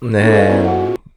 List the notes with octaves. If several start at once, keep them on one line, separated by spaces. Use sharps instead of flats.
A#3 C#4 D#4 F4 A4
G#4 C5 D5 D#5 F5 G#5
B3 C#4 E4 F4 G#5
F#4 F#5
F4